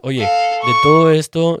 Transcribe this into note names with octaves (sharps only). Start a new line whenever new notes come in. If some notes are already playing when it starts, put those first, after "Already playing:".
A4 F5
C#6